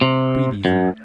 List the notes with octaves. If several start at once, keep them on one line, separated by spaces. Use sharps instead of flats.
C3
F#2